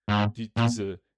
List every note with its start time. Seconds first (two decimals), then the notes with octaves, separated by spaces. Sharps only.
0.09 G#2
0.57 A#2